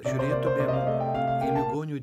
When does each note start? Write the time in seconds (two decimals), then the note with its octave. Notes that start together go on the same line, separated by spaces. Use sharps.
0.05 C3 D5
0.19 C5
0.32 A#3 D5
0.46 C5
0.60 C3 D5
0.68 D#5
0.73 F5
0.87 A3 D#5
1.00 G5
1.14 C3 F5
1.27 F5
1.41 A#3 G5
1.55 A5